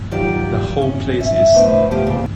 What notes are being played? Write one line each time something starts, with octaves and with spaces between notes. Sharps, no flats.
D#3 F#3 F4 G4 D5
C#4
E5
E2 A2 D3 B4 C5
F3 G3 A3 G4
A#2 C#3